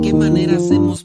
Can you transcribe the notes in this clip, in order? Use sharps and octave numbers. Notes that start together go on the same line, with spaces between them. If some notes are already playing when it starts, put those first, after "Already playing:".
Already playing: D#2
D#3
F3
F3
G2